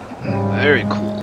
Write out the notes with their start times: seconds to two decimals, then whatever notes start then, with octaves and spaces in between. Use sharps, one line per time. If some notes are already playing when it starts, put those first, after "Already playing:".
0.20 G#2 C#3 G3
0.77 G#3